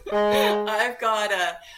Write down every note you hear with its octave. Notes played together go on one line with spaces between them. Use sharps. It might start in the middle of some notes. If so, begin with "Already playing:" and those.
G#3